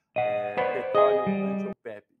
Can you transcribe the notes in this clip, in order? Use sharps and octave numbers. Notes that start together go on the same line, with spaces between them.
D#5 F#5
B3 C5 D5
G#4 D#5 G#5
G3